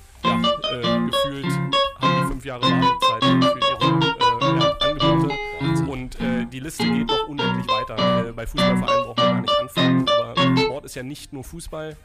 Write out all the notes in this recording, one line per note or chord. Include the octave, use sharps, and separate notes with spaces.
A#2 F3 C5
D5
D#5
A#2 F3 D5
C#5
C#3 F3
C#5
C#3 F3 C5
C3 F3 C5
B4
C5
C3 F3 C#5
D5
C#5
C#3 E3 C5
A#4
B4
C#3 E3 C#5
D5
D5
C#3 E3 D5
G#4
C#3 E3
A#2 F3
A#2 F3 G#4
A4
B2 F#3 A#4
C5
B2 F#3 D5
B2 F#3 D5
C#5
B2 F#3 D5
D5
C3 F3 D#5
D5
C3 F3 C#5
A4